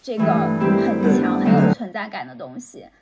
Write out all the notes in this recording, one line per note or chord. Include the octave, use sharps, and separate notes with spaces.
G2 E3 A3
D#3 G3 C4 E4 G4
G3 B3 D4
D3 F#3 A3 C4 D#4